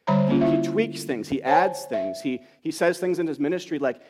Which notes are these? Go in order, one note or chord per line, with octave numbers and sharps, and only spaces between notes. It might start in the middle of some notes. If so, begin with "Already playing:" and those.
D3 G3 C5 C#5 A#5 B5
A#3 C#4 F4
E4 E5
C5 C#5 G#5 A5
E5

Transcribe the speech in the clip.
He, he tweaks things, he adds things, he, he says things in his ministry like,